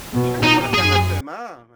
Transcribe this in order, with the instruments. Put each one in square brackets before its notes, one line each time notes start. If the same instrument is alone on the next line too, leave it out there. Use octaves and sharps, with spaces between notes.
[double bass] B2
[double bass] B2 [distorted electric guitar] D#4
[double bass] F#2 [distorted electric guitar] G#4